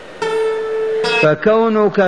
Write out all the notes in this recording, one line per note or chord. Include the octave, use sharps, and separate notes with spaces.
A4
A#3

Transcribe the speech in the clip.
فكونك